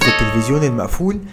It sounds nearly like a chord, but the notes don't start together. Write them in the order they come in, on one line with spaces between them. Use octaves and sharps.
C#5 D#5 A4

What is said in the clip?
في التلفزيون المقفول